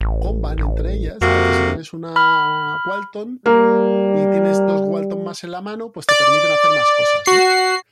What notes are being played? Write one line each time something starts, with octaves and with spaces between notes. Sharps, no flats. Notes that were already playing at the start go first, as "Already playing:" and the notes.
A1
A1
F2 C3 A#3 F#4
B5 F6
G3 A#3
D5
F#4 C7